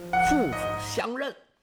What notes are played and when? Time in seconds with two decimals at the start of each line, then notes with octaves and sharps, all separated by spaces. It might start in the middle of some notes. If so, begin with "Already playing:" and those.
Already playing: F3
0.13 A#1 F#5
0.52 G#2 D#5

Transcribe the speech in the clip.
父子相认，